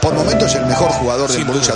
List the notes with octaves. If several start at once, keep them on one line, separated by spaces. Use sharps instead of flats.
D2 C3 F3 D5
E5
E5
G5
A5